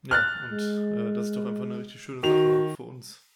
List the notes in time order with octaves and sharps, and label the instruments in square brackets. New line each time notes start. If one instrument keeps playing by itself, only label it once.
[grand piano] F6 F#6 A6
[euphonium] G#3
[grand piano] D#3 F7 [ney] F#4